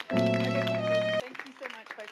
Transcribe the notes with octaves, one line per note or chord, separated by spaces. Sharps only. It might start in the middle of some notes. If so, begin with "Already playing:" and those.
A#2 F#3 A3 C4 E5
D#5